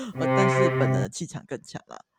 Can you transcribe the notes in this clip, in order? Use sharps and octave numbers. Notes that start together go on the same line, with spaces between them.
C3